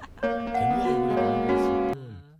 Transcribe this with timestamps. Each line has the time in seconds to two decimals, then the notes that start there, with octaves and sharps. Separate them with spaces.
0.23 A#3 C#5
0.47 A#3
0.54 F#5
0.70 B3
0.85 F#4
1.10 G#3
1.17 A#3 C#5
1.49 C#4 F#4